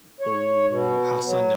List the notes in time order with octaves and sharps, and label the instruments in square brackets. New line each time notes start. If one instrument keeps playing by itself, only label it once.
[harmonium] C#5
B2
F#3